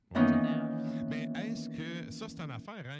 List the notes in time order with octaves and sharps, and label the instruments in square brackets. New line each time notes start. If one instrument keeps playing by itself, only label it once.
[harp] D#3 E3 A#3 B3 C#4 D#4